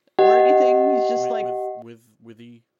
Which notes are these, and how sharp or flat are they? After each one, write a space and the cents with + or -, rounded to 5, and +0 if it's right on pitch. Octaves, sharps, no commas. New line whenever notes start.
G4 -25 D#5 +0 F#5 +0